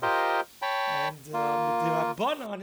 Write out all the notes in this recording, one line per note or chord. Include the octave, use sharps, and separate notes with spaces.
F4 G4 A#4 C5 D#5
C#5 G5 A5 B5
A#3 F4